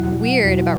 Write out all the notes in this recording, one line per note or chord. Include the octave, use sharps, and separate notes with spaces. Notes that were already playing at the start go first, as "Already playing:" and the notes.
Already playing: E2 B2 F#3 E4 F#5
E2 B2 F#3 E4